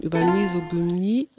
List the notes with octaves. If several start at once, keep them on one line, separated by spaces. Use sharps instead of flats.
A4
B3
F4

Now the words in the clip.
über Misogynie